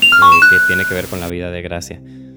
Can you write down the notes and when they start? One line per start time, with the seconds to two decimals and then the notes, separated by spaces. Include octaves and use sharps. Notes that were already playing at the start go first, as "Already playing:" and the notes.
0.02 F7
0.12 F6
0.22 C#6
0.32 E7
0.42 F#6